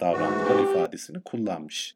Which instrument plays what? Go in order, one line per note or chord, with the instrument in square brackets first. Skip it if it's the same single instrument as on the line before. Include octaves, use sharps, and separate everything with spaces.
[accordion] G#2 E3 F#4
[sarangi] G4